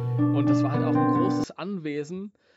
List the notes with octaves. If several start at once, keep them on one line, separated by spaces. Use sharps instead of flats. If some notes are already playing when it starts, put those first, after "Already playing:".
Already playing: B2
D4
D4
B3
C4
B3